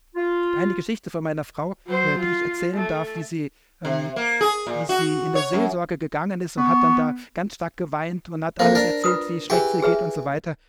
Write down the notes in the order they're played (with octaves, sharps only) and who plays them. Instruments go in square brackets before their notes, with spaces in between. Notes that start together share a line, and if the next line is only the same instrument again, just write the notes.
[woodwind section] F4
[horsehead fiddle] F#3 C5
F4
A3
[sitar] C3
A#3
G#4
A#2
F#4
C#5
F#2
[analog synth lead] B3 [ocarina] C#6
[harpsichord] F2 A#3 [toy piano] C5
[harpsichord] D4 A#4
[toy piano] F4 B4 D#6
[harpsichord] E3 G4 [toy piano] G#4
[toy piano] G#4 B4 E5